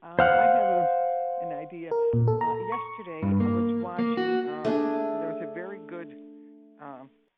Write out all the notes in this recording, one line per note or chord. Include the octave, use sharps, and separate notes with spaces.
C5 F5 F#5
A#4
A#2
A4
A#5
C#6
G2
A#3
A#3
F#4
A3 D4 G#4